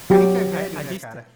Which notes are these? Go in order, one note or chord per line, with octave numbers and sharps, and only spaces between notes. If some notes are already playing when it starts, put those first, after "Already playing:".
F#3 G4